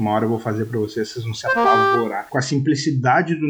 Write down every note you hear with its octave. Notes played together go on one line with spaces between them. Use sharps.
C5
A#3
G4